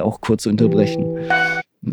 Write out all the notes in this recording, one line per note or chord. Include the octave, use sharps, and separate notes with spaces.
E3 G4
F#5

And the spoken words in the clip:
auch kurz unterbrechen. Du